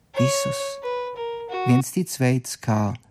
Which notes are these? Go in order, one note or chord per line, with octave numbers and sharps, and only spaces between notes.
C#5
B4
A#4
F#4